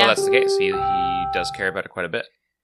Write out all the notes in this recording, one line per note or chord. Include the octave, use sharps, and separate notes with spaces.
G4
C2 G5 E6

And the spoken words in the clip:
Well, that's the case. He he does care about it quite a bit.